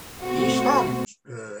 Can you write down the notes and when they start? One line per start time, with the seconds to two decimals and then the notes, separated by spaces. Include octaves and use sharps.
0.24 B2 A3 C4 F#4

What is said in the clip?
İslam e,